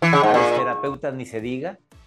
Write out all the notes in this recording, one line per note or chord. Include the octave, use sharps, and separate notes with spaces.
E3
C#3
G#2
A#2